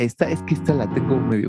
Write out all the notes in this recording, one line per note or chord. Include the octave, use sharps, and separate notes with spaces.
F#2
E2
F#2
E2 A2
A2 C#3